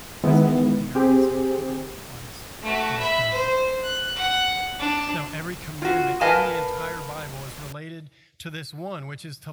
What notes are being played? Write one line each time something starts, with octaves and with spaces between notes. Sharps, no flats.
D#3 E3 G#3 B3 E4
C4 G4 G#4
A3 F#4
E5 B5
C5
F#6
F#5
D4
F4 F#4
A#4 B4 D#5 F5 G#5 A5